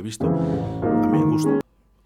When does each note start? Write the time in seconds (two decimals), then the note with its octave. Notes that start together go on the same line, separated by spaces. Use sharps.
0.20 F2 C#3 E3 G#3
0.52 A1
0.82 G#2 F3 A#3 D#4
1.12 D#3
1.44 G#3 C#4